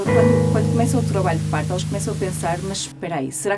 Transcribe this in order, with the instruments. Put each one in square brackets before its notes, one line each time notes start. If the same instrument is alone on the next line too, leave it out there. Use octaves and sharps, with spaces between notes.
[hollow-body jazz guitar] D#2 G#2 A#3 B4